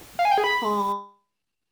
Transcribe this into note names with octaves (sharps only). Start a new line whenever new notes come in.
F5
G#5
G5
G#4
B5